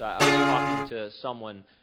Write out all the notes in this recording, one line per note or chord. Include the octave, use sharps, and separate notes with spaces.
C#3 F4 G#4